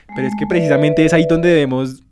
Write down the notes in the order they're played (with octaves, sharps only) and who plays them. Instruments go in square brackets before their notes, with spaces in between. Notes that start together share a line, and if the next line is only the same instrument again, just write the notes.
[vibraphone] G#3 A3
B4 D5 E5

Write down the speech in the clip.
pero es que precisamente es ahí donde debemos,